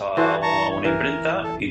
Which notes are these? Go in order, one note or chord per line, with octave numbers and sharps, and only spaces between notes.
E3 F#4 A4 C5
A5 A#5 C#6
C#5
E3 A#4
A4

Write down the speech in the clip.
a, a una imprenta y